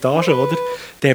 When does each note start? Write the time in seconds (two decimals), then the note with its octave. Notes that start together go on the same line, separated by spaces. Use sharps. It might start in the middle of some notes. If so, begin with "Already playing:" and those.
0.12 D4
0.19 C5
0.26 B4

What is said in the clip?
da schon, oder? Der